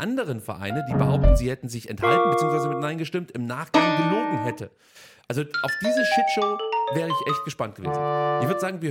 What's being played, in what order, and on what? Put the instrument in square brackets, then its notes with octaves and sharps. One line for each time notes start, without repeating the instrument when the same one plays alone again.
[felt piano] F5
F1 B1 C#3
[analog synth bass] F1 [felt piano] D5
[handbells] F4 A#4 F5 C#6 D6
[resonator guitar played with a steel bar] D4 D#4
[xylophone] F6
A6
D#5
G#6
G5
C#7
D6
A4
A#5
C#5
C6
D#6
[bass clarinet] D3 [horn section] F4 D5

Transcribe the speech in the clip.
anderen Vereine, die behaupten, sie hätten sich enthalten bzw. mit Nein gestimmt, im Nachgang gelogen hätte. Also auf diese Shitshow wäre ich echt gespannt gewesen. Ich würde sagen, wir